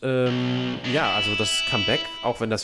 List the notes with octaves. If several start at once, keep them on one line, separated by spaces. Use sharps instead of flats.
B1
G#3 D4
E4